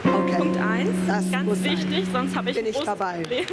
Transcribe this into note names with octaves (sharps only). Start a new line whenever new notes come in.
F#3 C4 C#4 D#4 F4 C5